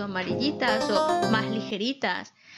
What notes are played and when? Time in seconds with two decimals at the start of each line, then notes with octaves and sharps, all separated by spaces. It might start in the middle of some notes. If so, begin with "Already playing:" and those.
Already playing: G1 C3
0.29 G#1 G#2 F3 G#3
0.68 C4
0.81 D4
0.95 D#4
1.09 F4
1.21 C3 G3 C4 G4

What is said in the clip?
o amarillitas o más ligeritas.